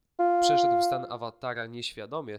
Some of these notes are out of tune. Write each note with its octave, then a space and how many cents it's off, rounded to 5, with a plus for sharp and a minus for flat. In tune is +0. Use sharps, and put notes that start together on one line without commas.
F4 +0